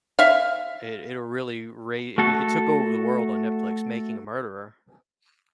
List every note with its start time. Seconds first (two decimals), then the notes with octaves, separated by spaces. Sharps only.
0.19 E5 F5
2.18 A3 F#4 A4